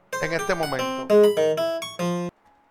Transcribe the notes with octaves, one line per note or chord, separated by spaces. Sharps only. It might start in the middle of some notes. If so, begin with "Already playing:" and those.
C5
G4
F#5
C4
G#3
B5
D#3
E4
C#6
F3